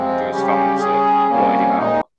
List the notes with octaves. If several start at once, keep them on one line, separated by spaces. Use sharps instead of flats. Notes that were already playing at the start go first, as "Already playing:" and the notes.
Already playing: F2 C3 F3 G#3 C4
C#3 G3 C#4 G4
G3 C#4 G#4
C3 G3 A#3 C#4
A#2 G#3 D#4